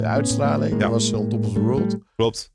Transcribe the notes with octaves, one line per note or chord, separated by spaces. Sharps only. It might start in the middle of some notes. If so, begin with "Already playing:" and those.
Already playing: A2
B3 C#4
A2
A3 B3
A2 G#3 A#3
A2
A2 G3 A3
G3 A3